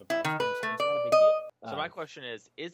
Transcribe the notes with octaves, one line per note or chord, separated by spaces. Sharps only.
E4
D#3
B4
A3
D5
D#5